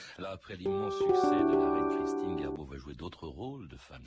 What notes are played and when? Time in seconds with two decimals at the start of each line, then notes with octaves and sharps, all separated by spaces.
0.66 G4
1.01 G4
1.09 F#4
1.24 D4
1.39 E4
1.53 G4